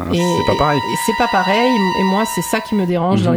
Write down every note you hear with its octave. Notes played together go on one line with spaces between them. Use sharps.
A#5 B5